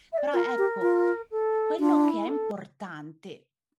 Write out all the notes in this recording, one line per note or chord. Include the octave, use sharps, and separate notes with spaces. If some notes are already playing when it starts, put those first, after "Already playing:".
E5
D5
F4 A#4
G4
F4
A4
D4 F4
E4
A4